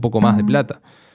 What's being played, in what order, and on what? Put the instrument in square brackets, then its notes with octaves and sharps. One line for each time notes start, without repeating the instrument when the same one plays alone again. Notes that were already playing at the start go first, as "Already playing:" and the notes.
[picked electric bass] G#3